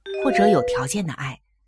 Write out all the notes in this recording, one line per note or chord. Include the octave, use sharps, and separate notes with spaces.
G4
D#5
F#4
F5
B4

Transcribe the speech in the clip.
或者有条件的爱，